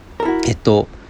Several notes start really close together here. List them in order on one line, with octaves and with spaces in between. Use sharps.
A#4 A4 E4 F#4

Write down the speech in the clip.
えっと